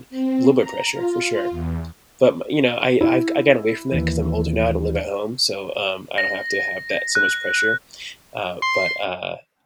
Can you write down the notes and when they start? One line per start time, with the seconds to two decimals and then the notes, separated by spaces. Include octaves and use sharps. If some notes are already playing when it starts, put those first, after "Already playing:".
0.10 C4
0.57 A#5
0.93 F4
1.50 E2
3.01 E4
3.92 D#2 E3
6.18 A#6
7.15 F#6
8.62 C6